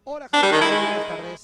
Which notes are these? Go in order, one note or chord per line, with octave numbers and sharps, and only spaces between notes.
D4
G3
D#3
E4
G#3